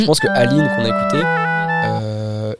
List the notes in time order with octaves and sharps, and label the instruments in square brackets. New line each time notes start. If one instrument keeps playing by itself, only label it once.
[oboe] A5
[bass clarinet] G3 [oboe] G5
[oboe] A5
E5
A4
[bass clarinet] E3 [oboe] B4
[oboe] A4
B4
A5